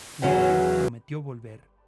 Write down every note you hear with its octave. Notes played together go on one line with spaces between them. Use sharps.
E2 C#3 F#3 C#4 F#4